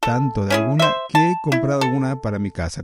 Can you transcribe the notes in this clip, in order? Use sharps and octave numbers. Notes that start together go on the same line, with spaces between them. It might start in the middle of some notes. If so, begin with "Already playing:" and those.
A4
C#4 E4 G#4
C5 E5
A5
E4
A4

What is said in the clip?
tanto de alguna que he comprado alguna para mi casa,